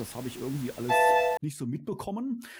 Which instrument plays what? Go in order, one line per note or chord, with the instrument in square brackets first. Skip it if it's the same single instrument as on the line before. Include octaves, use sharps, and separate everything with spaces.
[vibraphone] B4 E5 F5 [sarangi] A5